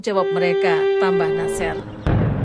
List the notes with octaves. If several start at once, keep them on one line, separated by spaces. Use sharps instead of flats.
G4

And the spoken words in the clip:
jawab mereka, tambah Nasser.